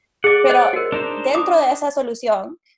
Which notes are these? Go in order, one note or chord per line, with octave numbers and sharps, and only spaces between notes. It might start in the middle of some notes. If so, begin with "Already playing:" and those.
G#4 D5 F#5 D6
C5 C#5 D#5
F#4 A#4
D4 D#4 C5
D6 D#6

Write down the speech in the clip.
Pero dentro de esa solución,